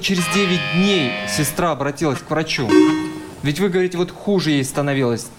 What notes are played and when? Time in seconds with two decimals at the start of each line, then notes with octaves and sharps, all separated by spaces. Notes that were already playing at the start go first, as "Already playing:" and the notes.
0.18 C5 D#5
2.69 D#4 F#4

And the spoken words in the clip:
через 9 дней сестра обратилась к врачу? Ведь вы говорите, вот хуже ей становилось.